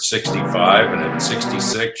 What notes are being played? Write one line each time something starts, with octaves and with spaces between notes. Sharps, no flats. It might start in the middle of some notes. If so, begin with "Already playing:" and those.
C#3 E3 G3 A#3
B3
A#3
B2 G3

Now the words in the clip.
65. And at 66,